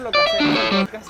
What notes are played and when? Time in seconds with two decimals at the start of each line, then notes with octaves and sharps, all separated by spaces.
0.15 D5
0.27 E5
0.40 D#2 D4
0.55 A4 C#5
0.72 G3